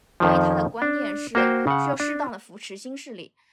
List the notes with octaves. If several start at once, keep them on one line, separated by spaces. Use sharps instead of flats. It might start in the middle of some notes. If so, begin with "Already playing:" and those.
F2 D#3 F3
D4
A#3 F#4 C5 G5
C#3 F#5
D4